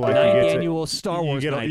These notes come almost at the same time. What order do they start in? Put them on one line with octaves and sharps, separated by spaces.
E5 G4 D5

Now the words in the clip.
Like Ninth you get to- annual Star you Wars get a- night.